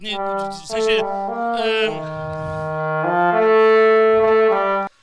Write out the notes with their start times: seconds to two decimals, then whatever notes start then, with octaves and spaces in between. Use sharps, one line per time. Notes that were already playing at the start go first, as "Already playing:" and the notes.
0.11 G3
0.70 A3
0.99 G3
1.28 A#3
1.57 A3
1.87 D#3
3.04 F3
3.33 A3
4.21 A3
4.50 G3